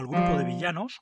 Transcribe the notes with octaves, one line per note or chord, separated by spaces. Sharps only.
F3 G3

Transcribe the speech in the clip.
al grupo de villanos,